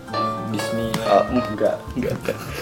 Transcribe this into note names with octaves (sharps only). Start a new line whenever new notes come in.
F#3 A3 D4 D5
C#5
D#5
D#5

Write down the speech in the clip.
Disney. Oh, enggak, enggak, enggak.